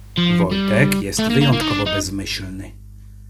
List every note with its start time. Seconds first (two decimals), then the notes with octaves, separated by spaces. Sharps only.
0.18 F3
0.51 G3
1.19 A3
1.30 A#3
1.41 A#3
1.52 A#3
1.61 D#4
1.69 D4
1.86 D#4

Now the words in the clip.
Wojtek jest wyjątkowo bezmyślny.